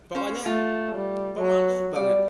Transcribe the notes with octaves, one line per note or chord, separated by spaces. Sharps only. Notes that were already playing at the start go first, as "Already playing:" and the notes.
C#4 C5
A3 F4
G3
F#3
G3 D5